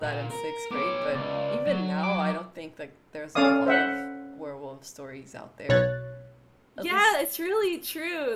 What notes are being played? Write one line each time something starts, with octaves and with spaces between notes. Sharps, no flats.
A#2
A#4
B3 C#5 D6
C#2 D5
F#3
D6
C#4 A4 D5 F5 D#6
C5 E5 F#5
B1 B2 C#5 F#6 A6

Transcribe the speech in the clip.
that in 6th grade, but even now I don't think that there's a lot of werewolf stories out there. At yeah, least... it's really true.